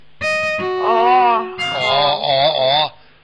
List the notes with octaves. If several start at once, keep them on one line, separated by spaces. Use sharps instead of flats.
D#5
F#4
F5